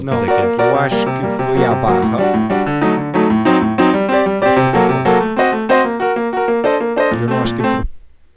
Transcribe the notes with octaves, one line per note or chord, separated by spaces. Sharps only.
A#3
F#4 A#4 D5
A#3
F#4 A#4 D5
C3
G3 A#3
C3
G3 A#3
C3
F#3 A#3 F#4
C3
F#3 A#3 F#4
A2
G3 D4 F#4
A2
G3 D4 F#4
D3
F#3 A3 D#4
D3
F#3 A3 D#4
A2
F#3 C4 D#4
A2
F#3 C4 D#4
G3
C4 G4 D5
G3
C4 G4 D5
C3
F#3 A#3 F#4 A4
C3
F#3 A#3 F#4 A4
A3
C4 F#4 C5 D#5
A3
C4 F#4 C5 D#5
A#3
F#4 A#4
A#3
F#4 A#4
A#3
D4 A4 C5 D#5
A#3
D4 A4 C5 D#5
A#2
A3 C4
A#2
A3 C4